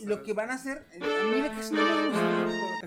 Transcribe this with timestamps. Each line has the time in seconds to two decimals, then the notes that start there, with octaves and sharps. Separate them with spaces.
1.01 D4 A4
1.34 A3
1.73 G#3 D#4 A4 D5
2.12 F3 G#3 A3
2.47 A#5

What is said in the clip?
ser. lo que van a hacer, eh, a mí casi no me gusta, pero ¿te